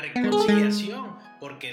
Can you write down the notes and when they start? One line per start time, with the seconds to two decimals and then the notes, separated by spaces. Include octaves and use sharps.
0.16 B3
0.24 G#3
0.32 G#4
0.40 A4
0.48 G#3